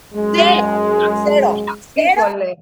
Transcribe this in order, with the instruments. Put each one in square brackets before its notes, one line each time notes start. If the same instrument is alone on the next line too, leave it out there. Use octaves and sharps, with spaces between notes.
[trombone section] F#2 G#3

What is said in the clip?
Sí, Cero, cero,